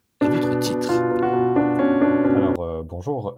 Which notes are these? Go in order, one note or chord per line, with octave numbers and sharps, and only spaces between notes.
B2 D4
B2
B2
B2 F4
B2
F#4
B2
B2 D4
B2 C#4
B2 D4
B2 C#4